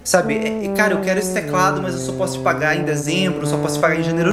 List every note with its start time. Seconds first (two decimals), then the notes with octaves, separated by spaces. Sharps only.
0.23 A3
0.63 G3
1.03 F#3
1.44 D3
1.84 C3
2.63 D3
3.04 D3
3.43 D3
3.83 E3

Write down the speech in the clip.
sabe, é, cara, eu quero esse teclado, mas eu só posso te pagar em dezembro, só posso te pagar em janeiro.